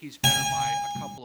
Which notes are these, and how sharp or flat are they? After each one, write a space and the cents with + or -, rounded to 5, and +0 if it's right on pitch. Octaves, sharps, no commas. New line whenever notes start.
G#5 -30